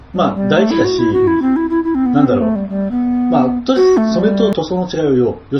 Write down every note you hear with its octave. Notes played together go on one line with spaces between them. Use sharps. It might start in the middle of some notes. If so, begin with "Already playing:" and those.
G3
G3
A3
E4
F#4
E4
F#4
E4
C4
E4
E4
E4
C4
B3
C4
B3
A3
G3
G3
B3
F#4
A3
G3